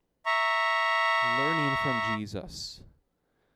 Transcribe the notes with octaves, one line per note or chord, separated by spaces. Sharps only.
E5 A#5 C#6